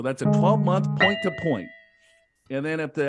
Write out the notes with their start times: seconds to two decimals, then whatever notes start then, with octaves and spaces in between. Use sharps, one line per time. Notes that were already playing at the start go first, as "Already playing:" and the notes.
0.25 D3 G#3
1.01 E5 A#6 B6 F7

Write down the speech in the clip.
that's a 12 month point to point and then if the